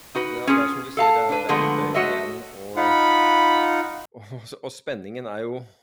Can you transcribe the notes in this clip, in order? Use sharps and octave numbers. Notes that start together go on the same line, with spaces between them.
D#4 F#4 B4
C#4 F4 G#4
A4 F5 A5
D4 B4
D3 F3 G#3 A3 B3
A3 F#4 C#5 D#5 E5
D#4 F4 F#5 B5